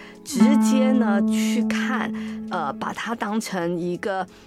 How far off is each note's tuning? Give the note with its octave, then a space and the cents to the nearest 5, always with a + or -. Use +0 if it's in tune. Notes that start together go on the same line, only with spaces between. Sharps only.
A3 -10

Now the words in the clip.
直接呢去看，呃，把它当成一个